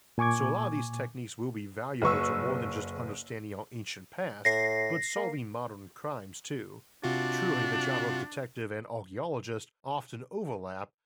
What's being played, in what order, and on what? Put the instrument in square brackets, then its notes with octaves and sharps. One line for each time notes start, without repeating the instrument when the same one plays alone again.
[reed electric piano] A#2 G#5 C#6 D6 G#6
[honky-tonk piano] F#1 B4 C#6 E6
[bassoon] A2 [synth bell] A#6 C7
[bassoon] A#3
[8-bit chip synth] C3 F4 F#4 [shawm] D4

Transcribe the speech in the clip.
So a lot of these techniques will be valuable to more than just understanding our ancient past, but solving modern crimes too. Truly, the job of detective and archaeologist often overlap,